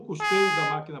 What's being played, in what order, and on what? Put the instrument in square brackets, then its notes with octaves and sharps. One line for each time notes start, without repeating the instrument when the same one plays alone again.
[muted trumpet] G#4